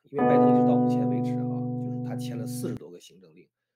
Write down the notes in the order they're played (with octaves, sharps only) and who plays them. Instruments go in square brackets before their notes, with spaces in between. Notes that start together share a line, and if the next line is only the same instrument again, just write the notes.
[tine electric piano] B2 D3 B3